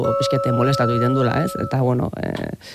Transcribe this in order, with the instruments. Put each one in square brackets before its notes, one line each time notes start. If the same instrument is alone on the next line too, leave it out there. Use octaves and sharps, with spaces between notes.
[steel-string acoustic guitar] C#5 [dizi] E6